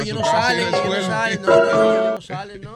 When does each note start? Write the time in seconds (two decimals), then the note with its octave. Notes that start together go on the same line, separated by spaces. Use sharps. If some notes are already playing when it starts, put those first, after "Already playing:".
0.20 E5 A#5
0.73 B4 C#5 F#5
1.47 F4 A#4 C#5 E5 F6
1.73 A3 E4 D6